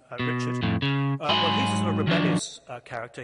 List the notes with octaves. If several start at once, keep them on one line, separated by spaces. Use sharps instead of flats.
B2
F2 A2
C#3
G#2 F#3 F#4 G#5 B5 C6
D#3 F3 F#3 D4